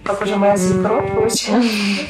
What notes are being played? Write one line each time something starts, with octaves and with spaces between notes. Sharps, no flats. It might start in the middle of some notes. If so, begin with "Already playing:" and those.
G3
F#3
G3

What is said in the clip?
Как уже моя свекровь получилась.